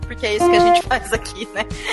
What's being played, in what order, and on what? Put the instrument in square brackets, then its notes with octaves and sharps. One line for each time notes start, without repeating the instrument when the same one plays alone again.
[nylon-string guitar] F4 [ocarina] F5